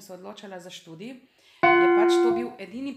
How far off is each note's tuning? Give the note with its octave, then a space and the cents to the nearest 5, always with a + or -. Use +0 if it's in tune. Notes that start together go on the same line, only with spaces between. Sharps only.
F4 -10 F#5 +15